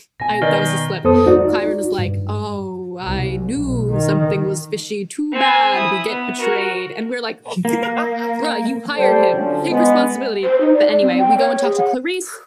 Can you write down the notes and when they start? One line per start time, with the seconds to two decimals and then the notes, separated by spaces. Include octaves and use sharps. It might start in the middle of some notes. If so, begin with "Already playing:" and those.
0.20 B2 G#5 A#6
0.42 D#3 B4 D5 D#5 G7
1.04 F2 B3 A4 C5 D#6
1.26 D#4 F#4 D5
1.99 G2
3.02 C2
3.53 B1
3.91 D#3
5.33 C4 G#5
5.74 E4 D#6
6.08 B3
6.40 F#4 A#4
7.65 A#3
8.95 G3 A4 C5
9.31 D3 F3 F#3 C#4
9.68 G#3 B3
10.44 C5
10.61 D#4
10.74 D5
10.88 D5
11.02 C4
11.18 G5
11.38 C#5
11.64 G#4
11.78 F#5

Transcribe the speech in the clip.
I that was a slip. Chiron was like, oh, I knew something was fishy. Too bad we get betrayed. And we're like, oh, bruh, you hired him. Take responsibility. But anyway, we go and talk to Clarisse.